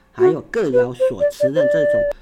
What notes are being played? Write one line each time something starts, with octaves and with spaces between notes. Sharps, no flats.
F#4
B4
C5
D5
D5
C5
D5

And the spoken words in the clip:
还有各爻所持的这种。